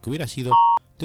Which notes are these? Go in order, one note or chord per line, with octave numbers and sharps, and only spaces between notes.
A#5 C#6